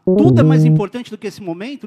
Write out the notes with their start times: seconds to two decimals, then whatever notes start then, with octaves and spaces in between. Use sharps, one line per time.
0.07 F#3
0.16 G#3
0.25 C3
0.33 A#2
0.42 D#3